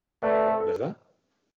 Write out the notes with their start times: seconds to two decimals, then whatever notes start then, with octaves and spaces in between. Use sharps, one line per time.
0.22 A3 B4 D5
0.46 A4 C5
0.60 A4